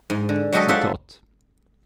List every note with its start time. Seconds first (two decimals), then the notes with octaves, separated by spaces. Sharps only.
0.10 G#2
0.29 D3
0.53 F#3 G#3 F#4 G4 A4 D#5
0.68 F4 G4 A4 C5 E5 F#5